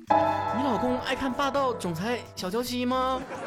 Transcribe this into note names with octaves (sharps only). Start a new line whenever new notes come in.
G2 D#4 E5 G#5 A5 B5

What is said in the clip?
你老公爱看霸道总裁小娇妻吗？